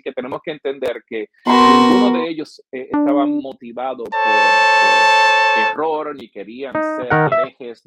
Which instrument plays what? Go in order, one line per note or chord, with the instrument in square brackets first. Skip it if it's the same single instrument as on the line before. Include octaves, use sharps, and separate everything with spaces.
[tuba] B3 [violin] F#4 A#4 [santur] B5 C6
[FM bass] D4
[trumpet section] A4 C5 C#5 A5
[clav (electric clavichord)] D#4
D#3 A#4 F#5
E5